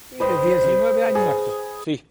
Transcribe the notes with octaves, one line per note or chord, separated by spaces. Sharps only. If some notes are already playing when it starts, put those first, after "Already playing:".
B4 C5 D#5 G5
G#4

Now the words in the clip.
Sí, de 19 años. Exacto. Sí.